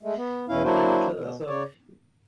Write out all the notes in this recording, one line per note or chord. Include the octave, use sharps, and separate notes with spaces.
G#3 A3
B3
E2 B2 C#4 E4 F5
F#3 A#3 D4 E4 F#4 C5
B2
C#3 C#5 D5